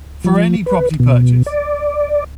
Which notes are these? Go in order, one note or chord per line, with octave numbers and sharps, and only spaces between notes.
F3
B4
B2
D5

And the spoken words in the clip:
for any property purchase.